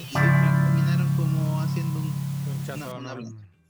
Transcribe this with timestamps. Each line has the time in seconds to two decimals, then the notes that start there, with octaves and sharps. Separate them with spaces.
0.15 G#2 C#3 F3 E4 D5